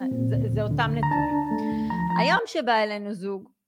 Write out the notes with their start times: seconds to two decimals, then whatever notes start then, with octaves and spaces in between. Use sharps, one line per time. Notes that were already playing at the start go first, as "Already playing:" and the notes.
Already playing: C4
0.11 A#2
0.32 D2
0.51 D2
0.71 D3
0.92 D2
1.03 A#5
1.11 D4 A5
1.31 D4
1.51 A3
1.71 D2
1.90 F3 A#5
2.10 F3 A#5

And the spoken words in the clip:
זה, זה אותם נתונים. היום שבא אלינו זוג,